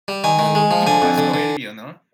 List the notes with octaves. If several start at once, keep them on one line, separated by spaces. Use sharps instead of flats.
G3
D#3 G#5
D#3
G#3
F3
D3 G#5
F2
D3
D3